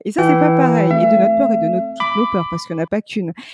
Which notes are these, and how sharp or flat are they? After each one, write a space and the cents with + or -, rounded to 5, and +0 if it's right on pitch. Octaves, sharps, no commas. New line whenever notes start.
E3 +0 G5 -35
A3 +0 C4 +0 E5 +40
B5 +20 D6 +0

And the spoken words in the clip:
Et ça, c'est pas pareil. Et de notre peur et de notre, toutes nos peurs, parce qu'il n'y en a pas qu'une.